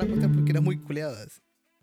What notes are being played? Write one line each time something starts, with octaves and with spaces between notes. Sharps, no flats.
G#3
A3
D3